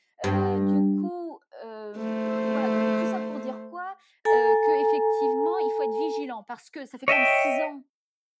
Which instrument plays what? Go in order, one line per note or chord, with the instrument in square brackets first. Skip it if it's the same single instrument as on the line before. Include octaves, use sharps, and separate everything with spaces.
[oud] G2
[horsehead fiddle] A3 C5
[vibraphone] A4 G#5 A#5
[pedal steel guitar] C#5 D#5 E5 G5